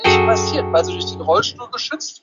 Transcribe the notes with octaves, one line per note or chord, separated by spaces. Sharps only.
F#2 F#4 G#4 A4 G5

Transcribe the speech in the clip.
nicht passiert, weil sie durch den Rollstuhl geschützt